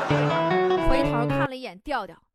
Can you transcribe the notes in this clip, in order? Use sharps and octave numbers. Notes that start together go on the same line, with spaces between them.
D3 D4
E3 E4
F#3 F#4
F#4
E3 E4
C#4
D3 D4
C#3 C#4